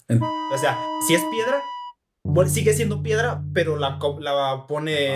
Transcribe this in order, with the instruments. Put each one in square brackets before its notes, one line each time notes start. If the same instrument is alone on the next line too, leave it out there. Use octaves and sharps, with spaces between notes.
[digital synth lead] D#4 [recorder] B5
[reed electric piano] F#2 D3